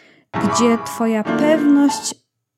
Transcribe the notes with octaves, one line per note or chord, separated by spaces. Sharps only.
A#1 E2 G2 C#3
E5 G#5 B5 C#6 D6
D#3 F#3 A3 A#3 D4 F4
A5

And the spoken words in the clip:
gdzie Twoja pewność